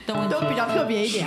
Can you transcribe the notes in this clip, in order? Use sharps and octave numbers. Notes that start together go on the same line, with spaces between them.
D3 E5
D3 E5
A3 E5